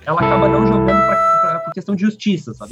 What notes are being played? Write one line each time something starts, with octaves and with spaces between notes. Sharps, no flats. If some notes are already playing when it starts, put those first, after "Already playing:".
C2 E4 A4
E5 E6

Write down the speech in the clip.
Ela acaba não jogando pra, por questão de justiça, sabe?